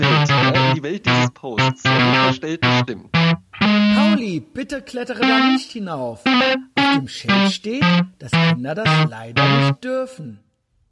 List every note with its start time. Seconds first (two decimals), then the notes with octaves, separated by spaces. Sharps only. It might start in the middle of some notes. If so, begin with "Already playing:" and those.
0.03 C#3
0.11 D#3
0.17 D3
0.29 C#3
0.37 B2
0.43 C3
0.55 C3
1.07 B2
1.58 C3
1.85 C3
1.99 B2
2.13 C3
2.63 B2
3.14 E3
3.62 G3
3.66 G#3
5.23 C4
6.26 C4
6.34 B3
6.41 C4
6.78 C#4
7.29 G3
7.82 F3
8.33 E3
8.86 D#3
9.37 C#3